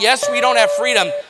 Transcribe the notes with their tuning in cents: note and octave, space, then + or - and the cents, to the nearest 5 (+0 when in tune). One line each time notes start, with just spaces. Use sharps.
D5 -25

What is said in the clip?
Yes, we don't have freedom,